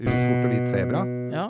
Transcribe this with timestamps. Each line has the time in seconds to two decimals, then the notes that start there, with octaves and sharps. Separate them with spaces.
0.06 B2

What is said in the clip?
sort og hvit sebra. Ja.